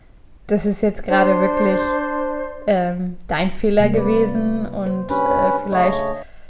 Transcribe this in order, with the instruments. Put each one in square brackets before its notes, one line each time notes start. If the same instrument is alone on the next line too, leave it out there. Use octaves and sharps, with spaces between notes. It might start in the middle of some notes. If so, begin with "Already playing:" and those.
[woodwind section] D4 C5
[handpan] C3 G3 A#3
B4 D5
C5
[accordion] C#4 B4 [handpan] D4 G4
[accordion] C#3 A3 C#5 [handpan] D#5